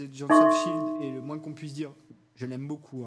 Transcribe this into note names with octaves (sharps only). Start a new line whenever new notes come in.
D#4 A4 E5 C6 C#6